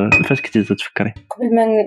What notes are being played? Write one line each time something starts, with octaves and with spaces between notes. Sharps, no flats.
D#7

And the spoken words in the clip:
فاش كنتي تفكري؟ قبل ما